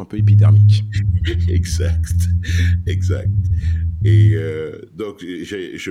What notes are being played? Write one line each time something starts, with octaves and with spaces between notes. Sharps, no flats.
G#2
G2
F2
E2
F2
E2
F2
E2
F2
F2
F#2
G2
F#2
E2
E2
G#2